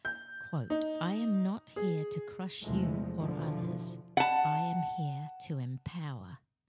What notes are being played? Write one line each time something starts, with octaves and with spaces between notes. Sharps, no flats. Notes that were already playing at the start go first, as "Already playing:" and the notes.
G6
D#4
G#4
E2 C3 F3 G#3 A3
B2 D3 E3 F3
F#5 A5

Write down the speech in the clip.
Quote, I am not here to crush you or others. I am here to empower.